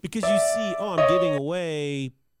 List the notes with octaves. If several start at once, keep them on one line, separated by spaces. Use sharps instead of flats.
D5 E5
C#5 D#5